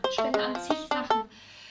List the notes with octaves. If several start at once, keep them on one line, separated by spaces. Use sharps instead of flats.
C5
A3
G#3
F3
D#4
D4
A4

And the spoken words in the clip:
spende an zig Sachen.